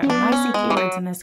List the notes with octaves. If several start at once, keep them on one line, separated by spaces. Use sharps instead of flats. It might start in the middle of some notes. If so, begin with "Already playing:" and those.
C#4
B3 D4
C#4
G#3
E3
F#3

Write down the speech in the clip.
And when I see keywords in this